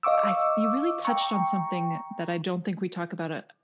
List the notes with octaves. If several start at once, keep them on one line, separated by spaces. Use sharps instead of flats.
D#5 F5 C#6 D6 E6
G5 A#5 C#6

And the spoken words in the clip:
I you really touched on something that I don't think we talk about